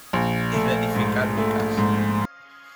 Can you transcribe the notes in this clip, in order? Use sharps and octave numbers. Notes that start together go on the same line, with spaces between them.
A#1
A3
G#2
A3
G#2